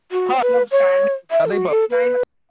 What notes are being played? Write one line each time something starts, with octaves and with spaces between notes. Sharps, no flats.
F#4
B4
C#5
E5
A4
F#4
A4
B4